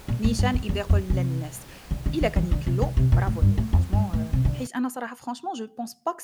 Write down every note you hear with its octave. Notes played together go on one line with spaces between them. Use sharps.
A#2
A2
G2
F2
E2
F2
C3
D3
D3
E3
E3
D3
C3
D3
C3
A#2
A2
G2
A2
F2
G2
A2
C3
D3